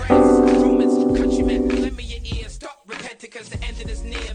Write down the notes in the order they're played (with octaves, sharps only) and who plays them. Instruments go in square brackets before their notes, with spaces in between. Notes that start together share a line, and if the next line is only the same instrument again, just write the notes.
[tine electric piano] B3 C4 D4 F#4 G4